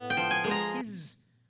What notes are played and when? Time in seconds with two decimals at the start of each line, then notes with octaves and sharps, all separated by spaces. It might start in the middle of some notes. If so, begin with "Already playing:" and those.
Already playing: A2 B3
0.10 G5
0.17 F3
0.31 G#5
0.44 G#3
0.51 A#5